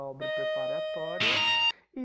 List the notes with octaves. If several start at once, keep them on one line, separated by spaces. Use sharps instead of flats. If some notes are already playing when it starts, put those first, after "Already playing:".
D#5
A2 G#3
A#5